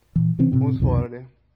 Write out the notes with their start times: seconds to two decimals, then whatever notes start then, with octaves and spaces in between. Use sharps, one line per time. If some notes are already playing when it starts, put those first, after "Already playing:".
0.16 A#2 E3
0.39 C3 E3 C4 C#4
0.52 A2 C3 C4
0.80 C2 F2 B2 D#3